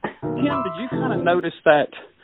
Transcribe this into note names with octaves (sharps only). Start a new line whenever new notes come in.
B1 D#3 A#3
G2 C3 E3 E6
E5 B5 C6 D6 E6
C3 D#3 E3 A3
E1 C4 D4